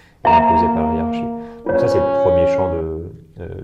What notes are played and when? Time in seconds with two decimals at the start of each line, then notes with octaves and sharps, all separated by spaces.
0.25 A#3 E5 A#5
1.66 C#4 F4 C#5